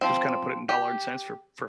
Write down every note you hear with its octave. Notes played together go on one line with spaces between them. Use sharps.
F3 C4
G4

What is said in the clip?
just kind of put it in dollar and cents for for